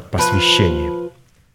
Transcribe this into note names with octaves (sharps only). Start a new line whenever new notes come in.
F3 B4